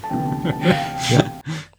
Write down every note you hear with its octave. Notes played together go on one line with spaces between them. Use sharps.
A5
D2 C3 E3 B3 G5
A5
G5
F5
G5
G5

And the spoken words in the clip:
ja.